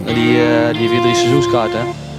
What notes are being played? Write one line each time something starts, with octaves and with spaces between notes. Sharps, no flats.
D#3
F4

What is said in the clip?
Die, eh, die heeft hier drie seizoenskaarten.